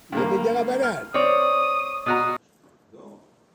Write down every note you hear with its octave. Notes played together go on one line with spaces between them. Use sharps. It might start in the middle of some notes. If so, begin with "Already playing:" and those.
G2 D3 A#3
F6
C4 C#5 D5 D#6
B2 F#4 A#5 D#6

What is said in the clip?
זה מדי רבנן. לא.